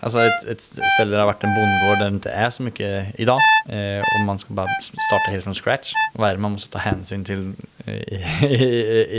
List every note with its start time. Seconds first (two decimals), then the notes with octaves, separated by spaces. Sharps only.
0.18 F5
0.82 G5
1.45 G5
3.39 A5
4.02 A5
4.67 G5
4.98 A5
5.95 A5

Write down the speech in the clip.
ett et, ett ställe där det har vært en bondegård der det ikke er så mye i dag. Eh, og man skal bare starte helt fra scratch. Hva er det man må ta hensyn till eh, i, i,